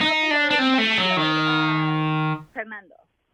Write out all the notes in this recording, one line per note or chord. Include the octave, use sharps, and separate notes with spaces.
D#4
D4
D4
C4
A3
F#3
D#3